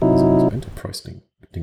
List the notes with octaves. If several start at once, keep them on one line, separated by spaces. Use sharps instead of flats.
C3 F#3 D#4 E4